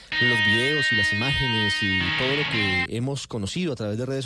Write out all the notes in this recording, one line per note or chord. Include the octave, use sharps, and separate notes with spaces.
D#4
D#3 C#4
C4